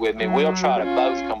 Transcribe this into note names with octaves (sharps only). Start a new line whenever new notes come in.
F#3
C#4 F4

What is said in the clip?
with me, we'll try to both come